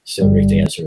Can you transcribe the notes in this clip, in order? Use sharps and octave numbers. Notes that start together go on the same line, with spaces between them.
G1 G2 G3